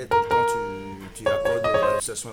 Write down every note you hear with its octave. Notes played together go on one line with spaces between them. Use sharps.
A#4
A#4
C#5
C#5
D#5
C#5
C5